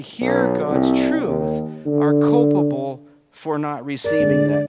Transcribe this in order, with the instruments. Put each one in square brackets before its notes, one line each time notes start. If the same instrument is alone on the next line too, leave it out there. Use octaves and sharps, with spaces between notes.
[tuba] B1
C2
D#2
D3
[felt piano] A#4 [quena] D5
[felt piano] D3 G#3